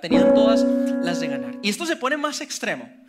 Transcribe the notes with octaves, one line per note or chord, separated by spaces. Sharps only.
B3 C#4